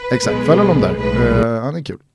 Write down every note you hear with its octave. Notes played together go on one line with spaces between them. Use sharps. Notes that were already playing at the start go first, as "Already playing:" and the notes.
Already playing: B4
B1 B2 G#3
B1 A2 G#3 B4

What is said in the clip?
Exakt, följ honom där. Eh, han är kul.